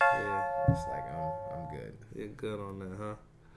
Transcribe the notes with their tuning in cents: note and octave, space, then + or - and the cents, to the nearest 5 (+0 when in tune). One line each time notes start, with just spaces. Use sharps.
C#5 -10 F5 +0 A5 -20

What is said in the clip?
yeah. It's like I'm, I'm good. Yeah, good on that, huh?